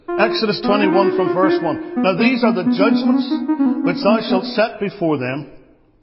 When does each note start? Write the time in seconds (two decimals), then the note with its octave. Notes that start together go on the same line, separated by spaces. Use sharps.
0.08 F4
0.64 B3
0.73 C#4
0.83 D#4
0.93 F4
1.03 F#4
1.18 F#4
1.26 F4
1.42 D#4
1.49 F4
1.96 B3
2.19 A#3
2.43 A#3
2.66 B3
2.79 C#4
2.90 B3
3.05 B3
3.14 C#4
3.30 D#4
3.48 D#4
3.59 C#4
3.66 B3
3.84 C#4
4.07 A#3
4.30 B3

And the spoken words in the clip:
Exodus 21 from verse 1. Now these are the judgments which thou shalt set before them.